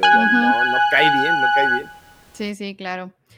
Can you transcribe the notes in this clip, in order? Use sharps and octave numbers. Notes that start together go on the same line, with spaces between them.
G#5 F#6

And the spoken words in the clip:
O sea, no, no cae bien, no cae bien. Sí, sí, claro.